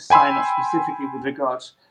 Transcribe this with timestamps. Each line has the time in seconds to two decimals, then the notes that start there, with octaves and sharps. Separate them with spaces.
0.10 G5 G#5 B5 C6 E6